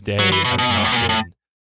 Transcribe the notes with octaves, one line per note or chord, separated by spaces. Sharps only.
F#3
E3
B2
B2
A#2
G#2
A2
B2
A#2
A2